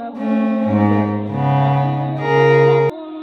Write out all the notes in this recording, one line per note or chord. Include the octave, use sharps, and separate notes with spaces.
A3 C#4
G#2
C#3 B3
C#3 G#4 A#4